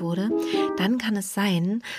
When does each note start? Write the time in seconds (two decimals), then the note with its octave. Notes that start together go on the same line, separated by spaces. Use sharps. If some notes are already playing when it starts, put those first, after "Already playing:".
Already playing: E4
0.30 E4 G#4
0.53 D#4 G4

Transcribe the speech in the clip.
wurde, dann kann es sein,